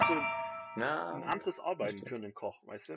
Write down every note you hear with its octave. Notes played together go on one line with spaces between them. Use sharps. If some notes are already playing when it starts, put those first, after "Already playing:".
E5 A#5 D6